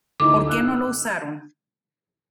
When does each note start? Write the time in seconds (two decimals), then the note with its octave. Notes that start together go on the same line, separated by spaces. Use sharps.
0.20 D2 D#4 E4 D6
0.47 E6 F#6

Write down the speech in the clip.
¿Por qué no lo usaron?